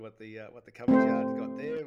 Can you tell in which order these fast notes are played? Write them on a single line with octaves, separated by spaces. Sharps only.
C4 A3 C5